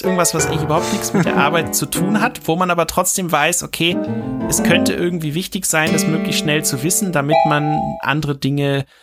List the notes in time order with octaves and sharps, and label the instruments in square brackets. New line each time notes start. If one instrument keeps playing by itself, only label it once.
[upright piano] A4 C#5 E5 A#6
F1 D2 G#4 A#4 F#6 D7
A#2 A3 D5 A5
F#3 G#3 B3 D4 F#4
D3 E3
[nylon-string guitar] G3 A3 D#4
A#2 A3 A#3
C3
F#2 F3 A3 E4
F#3 G3 A3 A#3 G#4 D5
G2 A3 C4 F#4 C#5 D#5
[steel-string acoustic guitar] G3 A3
[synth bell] E5 G5 G#5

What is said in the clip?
Irgendwas, was eigentlich überhaupt nichts mit der Arbeit zu tun hat, wo man aber trotzdem weiß, okay, es könnte irgendwie wichtig sein, das möglichst schnell zu wissen, damit man andere Dinge